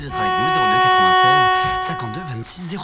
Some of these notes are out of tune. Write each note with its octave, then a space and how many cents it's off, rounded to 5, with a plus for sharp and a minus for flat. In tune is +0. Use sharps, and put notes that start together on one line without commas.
F#4 +5